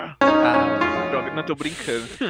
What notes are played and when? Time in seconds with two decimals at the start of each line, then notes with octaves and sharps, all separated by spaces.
0.21 C#4
0.27 D#4
0.54 C#4
0.81 F4